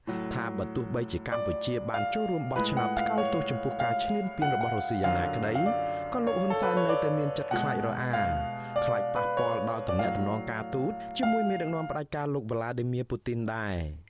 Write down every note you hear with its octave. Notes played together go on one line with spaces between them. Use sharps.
A2 F#3
D5
F5
A2 G#3 B4
F#5
F5
C#5
F5
F#5
F#5
F#2 D3 F#3 F5
F5
D5
C#5
A4
B4
C#5
D5
B2 G#3 F#5
F5
D5
B4
C#5
D5
A2 F#3 F5
F5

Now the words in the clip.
ថាបើទោះបីជាកម្ពុជាបានចូលរួមបោះឆ្នោតថ្កោលទោសចំពោះការឈ្លានពានរបស់រុស្ស៊ីយ៉ាងណាក្តីក៏លោកហ៊ុនសែននៅតែមានចិត្តខ្លាចរអាខ្លាចប៉ះពាល់ដល់ទំនាក់ទំនងការទូតជាមួយមេដឹកនាំផ្ដាច់ការលោកវ្លាឌីមៀពូទីនដែរ